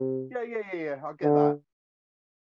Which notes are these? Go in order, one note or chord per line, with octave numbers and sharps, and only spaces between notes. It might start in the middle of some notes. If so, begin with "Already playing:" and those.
Already playing: C3
D3